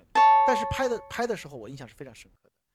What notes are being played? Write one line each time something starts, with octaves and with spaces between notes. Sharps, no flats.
C#5 A5